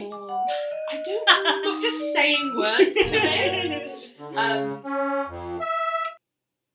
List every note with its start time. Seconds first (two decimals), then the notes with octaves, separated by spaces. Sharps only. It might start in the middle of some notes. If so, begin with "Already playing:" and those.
0.12 D6
0.29 F#5
0.47 D5
0.72 D#5
1.35 G4
1.64 D#4
2.00 D5
2.34 E6
3.02 G2 B2 A#3 F#4 G#6
4.16 D3
4.31 C#3
4.84 C#4
5.27 F2
5.60 E5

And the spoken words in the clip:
But more, I don't stop just saying words to me. Um,